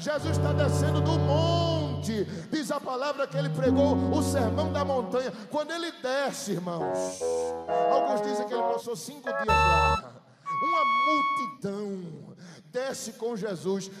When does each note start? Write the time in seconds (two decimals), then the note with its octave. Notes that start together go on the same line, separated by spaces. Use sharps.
0.19 F#2 D3
3.31 D#3
3.65 F#2 F#3 C4
6.80 F#2
7.21 E2
7.68 E3 G#3 F5
8.07 G#3
8.51 F#3 A#3
9.27 C#5 E5 G#5
9.48 D2 A#4 C#5 A5 E6
10.49 C#6